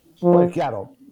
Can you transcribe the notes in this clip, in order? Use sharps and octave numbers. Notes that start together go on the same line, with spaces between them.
F3